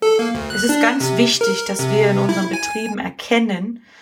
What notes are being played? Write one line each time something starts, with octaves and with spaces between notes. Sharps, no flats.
A4
A#3
D2
F#6
D4
C3
A#4
C3
E4
G#5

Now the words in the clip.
Es ist ganz wichtig, dass wir in unseren Betrieben erkennen,